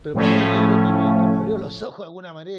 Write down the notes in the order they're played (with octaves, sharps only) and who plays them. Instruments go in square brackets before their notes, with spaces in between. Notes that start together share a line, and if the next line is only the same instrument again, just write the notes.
[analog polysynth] A2 F3 A3 C#4